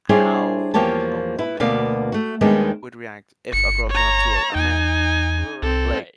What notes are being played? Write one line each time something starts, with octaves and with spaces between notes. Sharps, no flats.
G3 D4 E4 G#4 C5 C#5
E2 F3 A#3 G4 C#5 A5
E4 B4
D2 B2 A#3 B3 D5 F5
A3 F#4
D#2 D#3 G3 G#3 B3 D4
G1 C#7
C#5 A#5
E2 D#4 G#5
C2 C4 A4